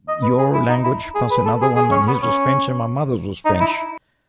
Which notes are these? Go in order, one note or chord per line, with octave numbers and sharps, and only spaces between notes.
D#5
B4
G#4
E4
D#4
E4
G#4
B4
A4
G#4
G#4
C#4
B3
C#4
D#4
E4